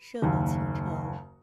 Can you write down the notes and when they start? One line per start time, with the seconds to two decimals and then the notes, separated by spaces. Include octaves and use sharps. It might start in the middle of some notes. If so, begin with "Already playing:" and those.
0.22 F#1 D#2